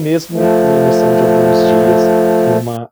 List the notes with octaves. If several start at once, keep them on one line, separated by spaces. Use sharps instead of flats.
F3 A3